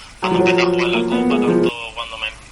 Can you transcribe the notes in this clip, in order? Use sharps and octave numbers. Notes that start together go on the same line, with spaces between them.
F#3
F3
F#3
A#3
B3
G#3
F3